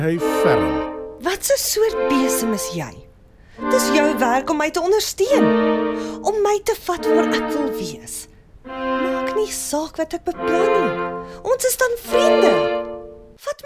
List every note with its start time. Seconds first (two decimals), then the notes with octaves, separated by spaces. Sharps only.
0.19 C4 D#4 A4 D5
1.88 C4 F4 A4 C5
3.58 A#3 D4 G4 C5
5.28 A3 D#4 A#4 D5
6.98 A#3 D#4 A4
8.68 C4 F4 C5
10.37 F3 C4 F4 A4
12.07 A#3 F4 A4 D5